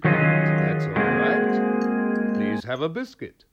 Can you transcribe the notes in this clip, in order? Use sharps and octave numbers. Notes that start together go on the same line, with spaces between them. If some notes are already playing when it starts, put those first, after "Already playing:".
D#3 F#3 C#4 F4 G#4 D#5
F#3 G#3 A#3 C4 F#4 G#4